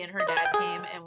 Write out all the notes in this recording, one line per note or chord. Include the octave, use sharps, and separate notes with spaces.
D#5
B4
G#5
G5
G#4